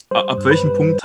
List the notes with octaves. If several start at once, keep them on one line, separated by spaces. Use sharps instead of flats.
G3 C5
G2
B4
G3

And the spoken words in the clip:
ab welchem Punkt